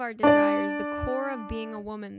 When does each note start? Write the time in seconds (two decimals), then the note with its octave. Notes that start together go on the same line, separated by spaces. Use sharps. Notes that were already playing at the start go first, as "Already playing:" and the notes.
0.23 D4 D5